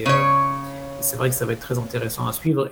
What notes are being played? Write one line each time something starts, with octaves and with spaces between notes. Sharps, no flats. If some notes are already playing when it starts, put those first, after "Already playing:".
C#3 C#5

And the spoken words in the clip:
Et, euh, et c'est vrai que ça va être très intéressant à suivre.